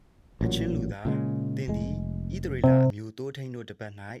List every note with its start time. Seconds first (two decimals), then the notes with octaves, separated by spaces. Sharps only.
0.41 A1 A#2 F#3
1.05 A#2 C#3 G#3
1.68 F1 G#3
2.64 C3